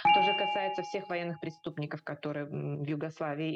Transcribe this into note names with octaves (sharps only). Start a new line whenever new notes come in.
G#5 D7 F7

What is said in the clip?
То же касается всех военных преступников, которые в Югославии.